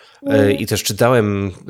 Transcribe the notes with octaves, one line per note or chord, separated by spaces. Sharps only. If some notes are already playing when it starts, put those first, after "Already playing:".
C#4